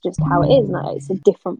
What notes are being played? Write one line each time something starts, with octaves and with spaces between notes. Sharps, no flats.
D#3
C#4
D4
D3
C#3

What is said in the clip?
just how it is now it's a different